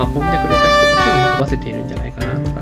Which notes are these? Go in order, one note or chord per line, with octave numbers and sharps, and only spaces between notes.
G4
D5
F#4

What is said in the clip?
運んでくれた人たちを喜ばせているんじゃないかなとか。